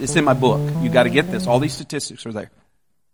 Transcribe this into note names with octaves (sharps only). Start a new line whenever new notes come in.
D3
C#3
D3
E3
F3
F#3
C3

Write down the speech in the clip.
It's in my book. You got to get this. All these statistics are there.